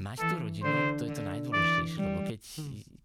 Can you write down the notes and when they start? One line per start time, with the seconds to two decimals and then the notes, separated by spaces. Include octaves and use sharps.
0.19 E3 A4
0.63 D3 C5
1.08 D3
1.53 E3 D5
1.98 G3